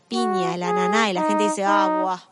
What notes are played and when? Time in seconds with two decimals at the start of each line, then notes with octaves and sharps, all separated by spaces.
0.14 F#4
0.65 G#4
1.16 D#4
1.67 D#4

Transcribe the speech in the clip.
piña, el ananá, y la gente dice, ah, buah,